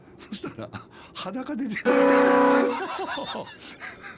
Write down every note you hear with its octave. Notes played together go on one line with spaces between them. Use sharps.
B3 C#4